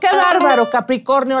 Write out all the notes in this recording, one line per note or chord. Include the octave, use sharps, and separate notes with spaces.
C#4
G4
E4
F4
D5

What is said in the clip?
Qué bárbaro, Capricornio.